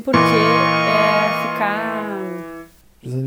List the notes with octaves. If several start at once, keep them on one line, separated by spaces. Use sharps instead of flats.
A#2 E3 D#5 F5 C#6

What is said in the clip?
porquê é, ficar... Pisando